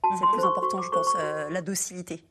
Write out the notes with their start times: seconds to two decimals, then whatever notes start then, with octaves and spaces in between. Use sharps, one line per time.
0.04 F#4 A5
0.23 C6
0.33 A4
0.38 C5
0.43 C#6
0.62 F#4 C#6
0.78 D6
0.92 A4 C5 C#6
1.07 C#6
1.22 F#4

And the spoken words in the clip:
C'est le mhm. plus important, je pense, euh, la docilité.